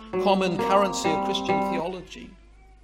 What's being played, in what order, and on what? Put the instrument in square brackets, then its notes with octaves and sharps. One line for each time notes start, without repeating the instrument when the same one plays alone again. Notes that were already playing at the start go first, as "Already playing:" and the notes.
Already playing: [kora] A3
[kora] F#3 [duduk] G3
[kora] A#3 [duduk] C4
[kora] G3
G3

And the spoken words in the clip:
common currency of Christian theology.